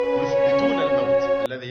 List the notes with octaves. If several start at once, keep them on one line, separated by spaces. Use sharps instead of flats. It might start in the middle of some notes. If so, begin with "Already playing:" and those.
Already playing: C#4 F#4 B4
C#5
C#5